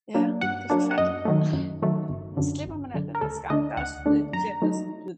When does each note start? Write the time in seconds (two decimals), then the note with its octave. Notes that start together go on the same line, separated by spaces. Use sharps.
0.14 F#3 A#3 D4
0.41 G2 F#5
0.70 F#3 A#3 D4
0.91 F#5
0.98 F#2 D#5
1.25 D#3 F#3 A3
1.53 F#2
1.82 D#3 F#3 A3
2.09 G1
2.37 F#2 D3
2.66 G1
2.94 F#2 D3
3.15 A#4
3.21 D2 A4
3.50 D3 A3 D4 D#5
3.77 D2 F#5
4.06 D3 A3 D4
4.33 F#2 A#5
4.62 F#3 A3 D#4